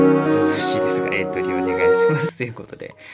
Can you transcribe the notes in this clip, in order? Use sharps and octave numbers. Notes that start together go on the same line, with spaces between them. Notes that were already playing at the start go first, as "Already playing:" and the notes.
Already playing: D#3 F#3 C#4
D#4
D#3 F#3 C#4 F#4
F#3 C#4 F#4
A#4